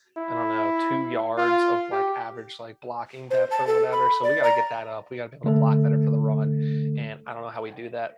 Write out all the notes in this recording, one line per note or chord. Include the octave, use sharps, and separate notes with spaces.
E4
F4
G4
C5
A5
A4
B5
D5
A#5
D3 A3 A4